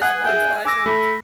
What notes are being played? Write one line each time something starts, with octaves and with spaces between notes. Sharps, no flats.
G#4 F#5 G#5 F#6
G#4 E5 G5 G#5
G#5 D6 E6 A#6
A3 B5